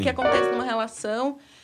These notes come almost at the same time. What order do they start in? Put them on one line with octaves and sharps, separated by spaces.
F#5 D5 A#4 C#5 F#4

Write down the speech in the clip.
O que acontece numa relação.